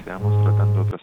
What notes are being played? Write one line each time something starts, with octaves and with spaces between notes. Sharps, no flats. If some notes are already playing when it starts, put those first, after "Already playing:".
G#2